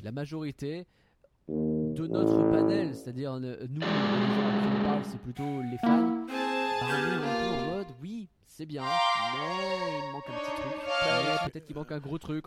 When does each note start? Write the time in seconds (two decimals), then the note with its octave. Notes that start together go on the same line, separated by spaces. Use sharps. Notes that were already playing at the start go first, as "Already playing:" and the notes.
1.48 D#2
2.09 A1
3.82 G3 G#3 C#4 F#4 G#4 D5
5.36 F#5
5.83 A#3 E4
6.29 C4 G#4 C5 A5
6.88 B3 G4 F6 G6 G#6
7.22 A#3 F4
8.81 F5 G5 A#5 C6 D6
9.38 C#5 A#5
10.24 D4 D#4 C#5
10.86 C#5 D#5 F5 A5 D6 F6